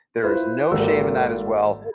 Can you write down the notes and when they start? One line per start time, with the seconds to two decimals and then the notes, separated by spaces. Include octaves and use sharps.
0.23 E4 F4 B4 C5
0.71 G#1 A#3 G4 A4 D5 E6